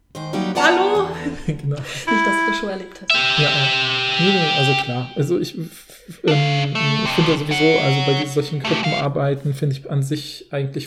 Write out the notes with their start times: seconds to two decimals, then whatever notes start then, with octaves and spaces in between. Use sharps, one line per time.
0.15 G#2 D#3 C5
0.33 F#3 G3 A#3 D#4 F#4 G4
0.55 B3 F4 D5 F#5 A5 A#5
0.95 E2 D3
2.08 E4
3.10 G4 E5
6.28 D4 F5
6.75 A3
7.05 F2 C3
7.51 C#5 F#5
8.65 A3 G4
8.83 E2 F5